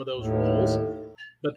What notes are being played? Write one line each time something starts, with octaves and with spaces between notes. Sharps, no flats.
D#2 A2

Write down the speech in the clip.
of those roles. But